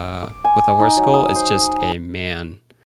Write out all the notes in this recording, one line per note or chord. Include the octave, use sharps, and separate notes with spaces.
D6
G#5
D#4
F#3
D#6
C5